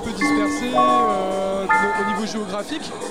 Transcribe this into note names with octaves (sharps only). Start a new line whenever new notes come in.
D4 C#6 A6 C7
D#5 F#5 C#6
A5 D#6 F6 A6 C7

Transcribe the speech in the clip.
peu dispersé euh, au niveau géographique.